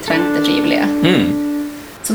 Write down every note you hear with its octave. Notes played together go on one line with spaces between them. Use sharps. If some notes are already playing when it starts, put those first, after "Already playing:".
D4 A4